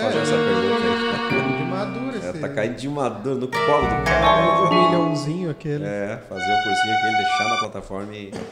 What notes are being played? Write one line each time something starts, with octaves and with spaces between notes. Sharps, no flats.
A#3 F#4
C3 D7
A#4 D5 E5
B1 F#5
E3 F4 G#6 A#6 C#7
C5 D5 E5 G#5 A5 C6 C#6
D4 G#4 E5 G#5
F#5
D6